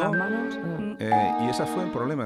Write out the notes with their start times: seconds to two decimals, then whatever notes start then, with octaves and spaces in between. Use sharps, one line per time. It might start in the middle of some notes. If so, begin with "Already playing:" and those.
0.13 G3 A3 C#4 G6
1.12 A3 A#3 D#4 F#5 G#5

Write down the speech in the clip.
las manos. Ah. Mm. Eh, y ese fue el problema.